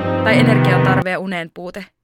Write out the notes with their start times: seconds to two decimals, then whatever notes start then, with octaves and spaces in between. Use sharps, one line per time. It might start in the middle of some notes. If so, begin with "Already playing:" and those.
Already playing: G2 F3 C4 D#4
0.28 F2 C3 D#3 B3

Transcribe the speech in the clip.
tai energian tarve ja unen puute